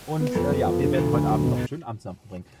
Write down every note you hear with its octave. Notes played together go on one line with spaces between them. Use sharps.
B3
F2
F2
F3
D3
D2
D2
F#3
B2